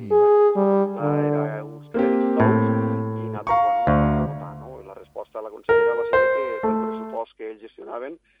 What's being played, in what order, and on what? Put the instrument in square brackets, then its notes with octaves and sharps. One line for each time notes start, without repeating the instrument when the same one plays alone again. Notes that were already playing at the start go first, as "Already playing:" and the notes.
[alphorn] G#4
G3
D3
[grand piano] A#3 C4 G4
[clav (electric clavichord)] A2
[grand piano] F5 A#5 C#6
[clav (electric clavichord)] D2
[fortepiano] A#4
C5
A3